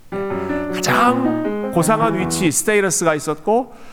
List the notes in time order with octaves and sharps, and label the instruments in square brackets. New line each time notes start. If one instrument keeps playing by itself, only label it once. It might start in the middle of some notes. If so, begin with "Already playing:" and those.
[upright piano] G3
F#2
D4
F#3
B3
A#2
D#4
G#3
C4
D#3
E3
E2